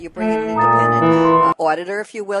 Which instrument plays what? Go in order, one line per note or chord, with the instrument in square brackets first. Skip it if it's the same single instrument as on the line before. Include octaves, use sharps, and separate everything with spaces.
[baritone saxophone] A3
[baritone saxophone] A#2 [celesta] A#5 D#6 A6
[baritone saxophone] E3
[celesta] C6